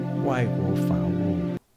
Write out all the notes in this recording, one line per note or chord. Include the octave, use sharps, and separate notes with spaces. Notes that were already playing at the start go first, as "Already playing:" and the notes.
Already playing: C3 F3 D4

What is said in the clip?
外国法务